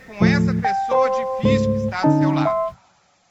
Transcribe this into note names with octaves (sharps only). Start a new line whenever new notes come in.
D#2 A2 F3 A3
G5
C5 G5 C6
C#2 G#2 A3 C5
D3 C#4 D#4 A5
E5 C6